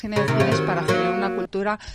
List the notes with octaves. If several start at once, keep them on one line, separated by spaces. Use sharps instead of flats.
C#3
C3 D#3
C#3 F3
D#3 F#3
F#3 A#3